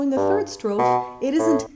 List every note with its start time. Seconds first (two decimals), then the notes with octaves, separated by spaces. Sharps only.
0.16 G2
0.78 B2
1.39 A2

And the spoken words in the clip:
in the third strophe, it isn't